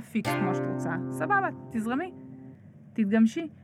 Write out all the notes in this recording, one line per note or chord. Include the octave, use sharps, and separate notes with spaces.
C3 D4 F4